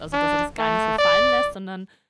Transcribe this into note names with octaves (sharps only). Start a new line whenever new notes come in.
D4
A3
D5